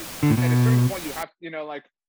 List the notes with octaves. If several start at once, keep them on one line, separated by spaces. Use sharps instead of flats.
D3
A2
B2